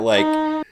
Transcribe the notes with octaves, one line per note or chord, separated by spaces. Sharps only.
D#4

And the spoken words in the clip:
like